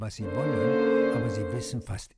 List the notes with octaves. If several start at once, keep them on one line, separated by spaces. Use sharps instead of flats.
D3 A#3 C#4 C5